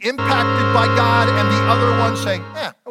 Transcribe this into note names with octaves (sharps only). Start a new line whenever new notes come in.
G#2 C#4 A#4 C5 E6 F6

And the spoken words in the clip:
impacted by God and the other one saying, eh, that